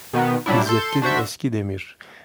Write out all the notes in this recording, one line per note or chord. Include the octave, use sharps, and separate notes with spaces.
B2 D#3 B3
A#2 F#3 G3 D4 E4
A4 C6 G6
D4 F#4 C5 E5